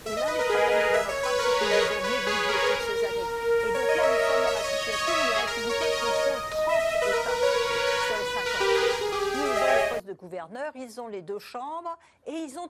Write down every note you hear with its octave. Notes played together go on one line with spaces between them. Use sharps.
E5
D#5
B4
A#4
G#4
D#5
E5
C#5
B4
A#4
A#4
G#4
D#5
C#5
B4
G#4
G#4
A#4
A#4
A#4
C#5
D#5
E5
D#5
E5
D#5
C#5
D#5
C#5
E5
D#5
G#4
A#4
A#4
C#5
D#5
D#5
D#5
C#5
D#5
E5
D#5
D#5
B4
A#4
B4
C#5
C#5
B4
A#4
G4
G#4
A#4
G#4
G4
G#4
G#4
E5
D#5
C#5
D#5